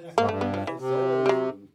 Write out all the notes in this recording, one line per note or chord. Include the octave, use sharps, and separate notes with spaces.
G#2 A#3
G2 A3
B3
F3
E3
C3
G3
F#3